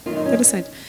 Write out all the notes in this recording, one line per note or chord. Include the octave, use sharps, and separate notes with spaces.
F#2 D#3 F4
D#4
C#4